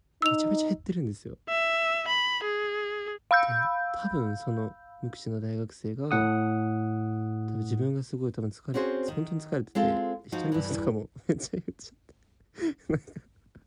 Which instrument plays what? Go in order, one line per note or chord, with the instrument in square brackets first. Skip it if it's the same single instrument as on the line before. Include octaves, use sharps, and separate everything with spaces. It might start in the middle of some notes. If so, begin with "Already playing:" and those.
[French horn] D#4 [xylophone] E6 F7
[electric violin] E5
B5
G#4
[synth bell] F5 B5 E6 G6
[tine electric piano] A2 F#5 D#6
[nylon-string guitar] C4 C#4 F#4 G#4 C5
D#3
G#3 C4 F4 A4
F3 D#4 F#4
G2 E3